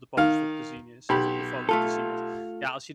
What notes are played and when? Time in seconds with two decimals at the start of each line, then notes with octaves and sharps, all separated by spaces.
0.17 D#3 F5
1.09 B1 G4 B5
1.69 A3 F4 A4